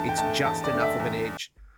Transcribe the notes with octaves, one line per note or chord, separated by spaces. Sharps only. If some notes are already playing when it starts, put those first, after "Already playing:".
Already playing: E2 D3 A3 A5
G5
D3 A3 A5
E2 A5
D5
D3 A3
E5
E2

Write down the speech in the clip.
It's just enough of an edge